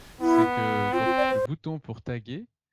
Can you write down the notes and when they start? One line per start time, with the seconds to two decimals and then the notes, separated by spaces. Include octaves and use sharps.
0.21 B3 E4
0.92 C4 F4
1.05 F4
1.17 D5
1.29 C5